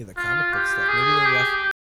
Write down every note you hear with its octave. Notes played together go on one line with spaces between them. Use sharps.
F4
G4
G#4
G4